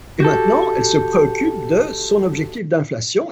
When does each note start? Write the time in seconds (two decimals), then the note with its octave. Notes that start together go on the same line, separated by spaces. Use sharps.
0.20 F#4 G4 A4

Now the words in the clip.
et maintenant elle se préoccupe de son objectif d'inflation.